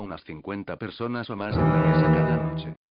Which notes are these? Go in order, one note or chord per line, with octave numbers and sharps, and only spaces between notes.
D#2 E3